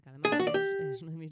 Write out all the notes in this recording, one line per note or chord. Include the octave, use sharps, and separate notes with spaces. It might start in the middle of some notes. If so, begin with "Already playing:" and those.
G#4
D4
F#4
D5
G4